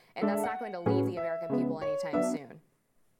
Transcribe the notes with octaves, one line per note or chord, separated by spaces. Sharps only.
G#3 D4 A4 E5
E5
F#5
A2 F#3 C#4 G#4 B4
E5
C#3 G#3 B3
C#5
F#3 B3 D4 E5